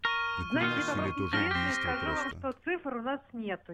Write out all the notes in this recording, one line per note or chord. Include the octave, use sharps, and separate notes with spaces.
A#4 C#6 F6 D#7
A#2 D#3 F4
F3 G3 F6 A#6
C4 G4